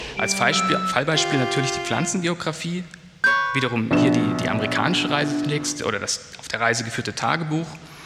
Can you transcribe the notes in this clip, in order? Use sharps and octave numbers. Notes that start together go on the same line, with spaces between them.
G3 D7
B1 E6
F4 G4
B4 C#5 G6
A#1 B2 D4 E7